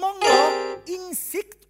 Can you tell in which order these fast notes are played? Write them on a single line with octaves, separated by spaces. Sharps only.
G#4 A#4 D5 C4 G4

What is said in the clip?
mangla innsikt